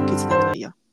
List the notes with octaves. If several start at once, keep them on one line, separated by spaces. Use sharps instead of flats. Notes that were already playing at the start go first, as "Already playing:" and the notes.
Already playing: G2 D3 G3 C4
C5